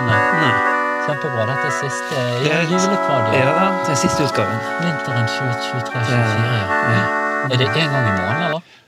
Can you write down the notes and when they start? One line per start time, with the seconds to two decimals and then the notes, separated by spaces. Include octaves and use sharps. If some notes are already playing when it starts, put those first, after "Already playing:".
Already playing: B3 D4 F#4
0.11 C#5
0.31 G4
0.65 C#5
0.71 D5
1.11 B3 F#4 C#5
1.56 F#5
1.68 E5
1.79 D5
1.91 C#5
2.11 D5
2.30 E5
2.50 F#5
2.70 F#3 C#4 E4 E5
4.30 A3 C#4 F#4 E5
4.70 F#5
5.10 F#5
5.90 A3 D4 F#4 G5
6.70 A5
7.49 A3 D4 F#4
7.58 A5
7.66 G5
7.75 A5
7.93 D5
8.05 E5
8.17 F#5
8.29 G5